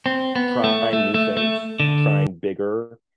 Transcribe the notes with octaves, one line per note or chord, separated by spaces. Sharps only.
C4
B3
A3
A3
A3
A3
D3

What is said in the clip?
trying new things, trying bigger